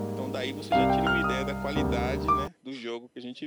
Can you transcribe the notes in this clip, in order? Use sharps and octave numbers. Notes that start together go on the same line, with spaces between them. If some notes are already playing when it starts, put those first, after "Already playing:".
Already playing: G#2 G3 A#3
C2 C3 G3 F5
G5
F6
D#6
D2 C3 G3 A#3
D6